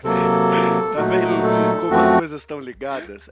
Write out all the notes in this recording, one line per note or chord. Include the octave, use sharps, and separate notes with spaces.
C3 F#3 A#3 A4
A#2 F#3 A3 D#4 F#4
A4
F#2 F3 A3 C4 F#4